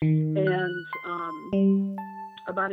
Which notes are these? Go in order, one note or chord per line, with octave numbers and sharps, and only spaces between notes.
D#3
F#6
C6
G3
A5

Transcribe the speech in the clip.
And um, about